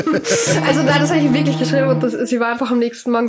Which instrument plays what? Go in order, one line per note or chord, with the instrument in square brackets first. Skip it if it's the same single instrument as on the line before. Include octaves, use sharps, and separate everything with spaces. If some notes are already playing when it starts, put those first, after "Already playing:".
[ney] A#4
[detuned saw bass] D#3 [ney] D#4 [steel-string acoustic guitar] E4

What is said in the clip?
Also da das habe ich wirklich geschrieben und das, sie war einfach am nächsten Morgen